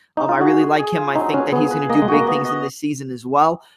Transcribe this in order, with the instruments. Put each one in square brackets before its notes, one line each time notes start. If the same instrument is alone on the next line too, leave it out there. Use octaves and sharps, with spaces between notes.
[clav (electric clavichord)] D#4
F4
[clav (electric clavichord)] F#4 [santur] G#4
[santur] G#4
G#4
F4
[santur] F#3 [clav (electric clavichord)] D#4
[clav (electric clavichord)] C#4 [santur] B4
[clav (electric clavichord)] B3 [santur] G#4
[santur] B4
[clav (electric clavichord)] A#3 [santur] D#5
[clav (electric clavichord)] G#3
[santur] F#4
[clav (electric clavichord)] A#3
[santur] B3
D#5